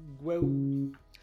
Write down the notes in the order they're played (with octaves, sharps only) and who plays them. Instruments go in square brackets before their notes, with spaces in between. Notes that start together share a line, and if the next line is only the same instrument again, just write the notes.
[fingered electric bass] C#3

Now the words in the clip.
głę...